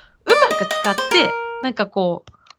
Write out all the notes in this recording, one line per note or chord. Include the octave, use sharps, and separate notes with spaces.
D5
D#5
D#5
D5
C5
A#4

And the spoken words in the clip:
うまく使ってなんかこう